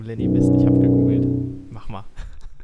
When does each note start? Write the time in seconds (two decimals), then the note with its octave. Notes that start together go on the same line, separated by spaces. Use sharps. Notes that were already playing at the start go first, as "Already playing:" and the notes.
0.19 B1 F#2